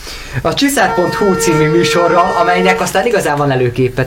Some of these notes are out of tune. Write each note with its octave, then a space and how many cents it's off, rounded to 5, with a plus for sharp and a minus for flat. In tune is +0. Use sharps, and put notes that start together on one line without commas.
A#4 -35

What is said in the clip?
a Csiszár.hu című műsorral, amelynek aztán igazán van előképe.